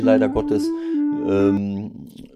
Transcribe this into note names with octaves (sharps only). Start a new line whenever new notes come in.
C4
D4
E4
D4
D4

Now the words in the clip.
leider Gottes. Ähm,